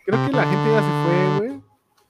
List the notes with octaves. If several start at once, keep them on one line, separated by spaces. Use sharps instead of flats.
C3
D3